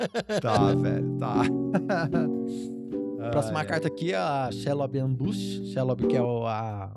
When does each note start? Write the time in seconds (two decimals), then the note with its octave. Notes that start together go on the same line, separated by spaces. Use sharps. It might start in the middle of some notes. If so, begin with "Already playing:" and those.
0.57 C3 F3 A3 D4 G4
1.35 A#3 C#4 F#4
2.12 A#3 C#4 F#4
2.91 A3 D4 G4 B4
3.68 A3 D4 G4 B4
4.46 A#2 G3 B3 D4 G4
5.24 A#2 G3 B3 D4 G4
6.02 A#3 D#4 G4 B4